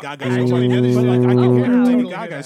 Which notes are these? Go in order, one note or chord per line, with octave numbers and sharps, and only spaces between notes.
B2
B3